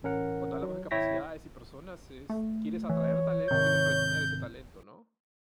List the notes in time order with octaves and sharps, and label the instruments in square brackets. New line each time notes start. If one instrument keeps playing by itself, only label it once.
[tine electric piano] A1 C#4 A#4 F#5
F#3
G#1 E4 C#5 G5 A#6 B6
[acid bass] A3
[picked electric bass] E3 [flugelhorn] C#5
[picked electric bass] G#2 C3 [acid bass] D#3 [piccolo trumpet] G6